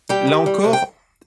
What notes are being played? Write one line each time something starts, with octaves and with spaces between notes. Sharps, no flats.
G3 G4 G5
D#3
G3
C3
G5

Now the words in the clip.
là encore,